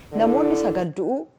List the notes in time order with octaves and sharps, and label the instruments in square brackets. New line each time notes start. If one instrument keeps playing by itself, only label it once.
[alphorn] D3 [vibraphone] E4 A#4 D5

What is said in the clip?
namoonni sagal du'uu